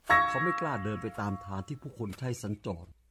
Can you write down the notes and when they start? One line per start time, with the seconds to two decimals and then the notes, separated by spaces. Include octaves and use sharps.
0.09 F5 C#6 E6 G#6 A#6